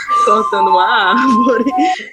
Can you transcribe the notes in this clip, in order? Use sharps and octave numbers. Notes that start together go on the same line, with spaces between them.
D6
D6
C6
A5
A5
C6
F#5